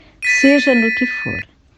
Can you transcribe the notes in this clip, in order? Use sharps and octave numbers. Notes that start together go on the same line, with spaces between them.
A6 B6 D#7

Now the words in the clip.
seja no que for.